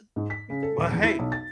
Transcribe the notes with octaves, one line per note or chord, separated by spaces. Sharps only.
G#2
B6
C#3
A4
D#1
E2
E4
B1
A6